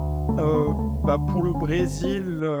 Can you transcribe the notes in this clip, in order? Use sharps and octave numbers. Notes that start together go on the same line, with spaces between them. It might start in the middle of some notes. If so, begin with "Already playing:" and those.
Already playing: D2
C#3 A3
B3
D2 G#3
A3
D3 G3
G3
G1
C#4
G1 C4
C4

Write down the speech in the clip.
Euh, bah pour le Brésil,